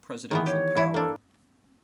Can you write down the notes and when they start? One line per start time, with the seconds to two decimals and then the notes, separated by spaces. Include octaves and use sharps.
0.31 D#3 E3 B3 G#4
0.46 G4 C#5
0.77 E3 E4
0.94 A#3 D4 A4